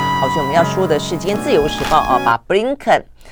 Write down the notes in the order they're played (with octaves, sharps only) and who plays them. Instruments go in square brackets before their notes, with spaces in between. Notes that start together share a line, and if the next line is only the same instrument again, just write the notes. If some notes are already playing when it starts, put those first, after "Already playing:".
Already playing: [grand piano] G#1 F#2 C#3 [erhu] B5
[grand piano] F#2 C#3 G#3
[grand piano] B1 B2 A3 D4 [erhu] G#5
[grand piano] B2 F#3 C#4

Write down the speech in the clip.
好，所以我们要说的是，今天《自由时报》啊，把布林肯